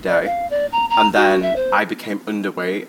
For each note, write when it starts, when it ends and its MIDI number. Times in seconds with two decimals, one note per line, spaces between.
0.08 0.19 74
0.25 0.48 77
0.50 0.66 74
0.72 0.86 82
0.90 1.06 82
1.16 1.39 66
1.42 1.53 76
1.56 1.74 72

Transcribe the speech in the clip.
day. And then I became underweight.